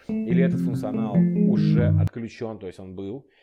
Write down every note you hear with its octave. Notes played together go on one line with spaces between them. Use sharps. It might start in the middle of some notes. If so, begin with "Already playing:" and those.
A3
F3
C3
C3
A3
F3
G#3
D#3
G2